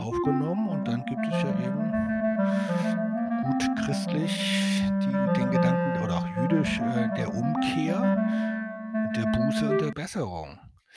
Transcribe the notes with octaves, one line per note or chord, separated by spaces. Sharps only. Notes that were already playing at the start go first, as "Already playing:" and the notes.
F4
C4
A3
G3
A#3
A#3
A3
F3
G3
G3
A3
A3
A3
A3
G3
G3
F3
A3
A3
A#3
A#3
C4
C4
A3
G3
F3
G3
G3
G3
F3
G3
F3
F3
G3
A3
A#3
A3
G3
F3
G3
A#3
C4
C4
G3
G3
A3
A3
A3
A3
A3
A3
G4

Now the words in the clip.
aufgenommen und dann gibt es ja eben gut christlich die, den Gedanken oder auch jüdisch äh, der Umkehr und der Buße und der Besserung.